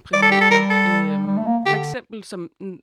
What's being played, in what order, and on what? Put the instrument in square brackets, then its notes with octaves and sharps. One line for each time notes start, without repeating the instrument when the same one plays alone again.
[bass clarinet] G3 [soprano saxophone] D5
[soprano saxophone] A4
G4
A4
A#4
A4
[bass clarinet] G3
A3
A#3
[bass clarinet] D3 [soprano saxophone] G4